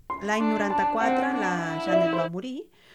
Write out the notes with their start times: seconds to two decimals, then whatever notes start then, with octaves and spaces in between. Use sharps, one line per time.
0.10 C6
0.39 D4
0.70 D4 A5
1.00 C4 F#5
1.32 D4
1.62 E4
1.87 D5
1.93 E5
2.13 C5